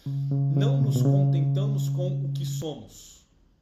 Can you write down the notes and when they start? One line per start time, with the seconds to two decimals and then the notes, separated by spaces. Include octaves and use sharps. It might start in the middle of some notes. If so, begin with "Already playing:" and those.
0.06 C#3
0.31 C#3
0.56 C#3
0.81 B2
0.95 B2
1.05 C#3